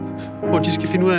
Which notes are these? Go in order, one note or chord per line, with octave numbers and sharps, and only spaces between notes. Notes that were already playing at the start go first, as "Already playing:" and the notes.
Already playing: G#2 E3 G3 C4 E4
G#2 E3 G#3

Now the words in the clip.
hvor de skal finde ud af,